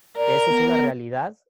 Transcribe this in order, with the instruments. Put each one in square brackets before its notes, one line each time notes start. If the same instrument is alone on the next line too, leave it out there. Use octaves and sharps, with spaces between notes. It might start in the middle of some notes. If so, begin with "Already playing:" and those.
[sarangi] A#4 [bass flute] D5
[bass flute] B3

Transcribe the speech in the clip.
que eso es una realidad.